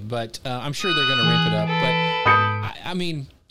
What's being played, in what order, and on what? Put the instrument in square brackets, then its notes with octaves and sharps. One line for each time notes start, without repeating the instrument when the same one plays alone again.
[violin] D#6 F#6
[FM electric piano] E3 [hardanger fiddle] G#4
[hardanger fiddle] A4 B4 [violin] D7
[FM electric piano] G#2 [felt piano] D#6 G6 C#7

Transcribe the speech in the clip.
But uh, I'm sure they're going to ramp it up. But I, I, mean,